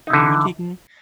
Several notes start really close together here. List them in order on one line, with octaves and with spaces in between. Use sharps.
D#4 E4 D3 E3